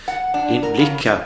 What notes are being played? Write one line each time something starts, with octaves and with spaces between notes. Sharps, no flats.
F#5
D4
A#4
C#3